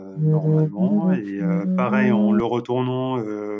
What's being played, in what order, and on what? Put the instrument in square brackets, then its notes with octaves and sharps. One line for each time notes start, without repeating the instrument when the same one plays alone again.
[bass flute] D#3
D#3
F#3
G#3
F#3
F3
F#3
G#3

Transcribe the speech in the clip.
normalement. Et pareil, en le retournant